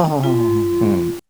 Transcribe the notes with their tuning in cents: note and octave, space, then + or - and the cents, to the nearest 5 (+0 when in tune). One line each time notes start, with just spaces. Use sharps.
F4 -25